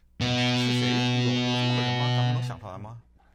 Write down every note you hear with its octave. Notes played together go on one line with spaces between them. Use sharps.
B2 B3